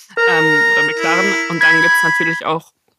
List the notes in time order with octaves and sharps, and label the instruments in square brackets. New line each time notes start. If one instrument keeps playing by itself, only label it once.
[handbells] A#4 [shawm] A#5
[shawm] E4
[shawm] B5 [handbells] G#6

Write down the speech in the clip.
ähm, oder McLaren. Und dann gibt es natürlich auch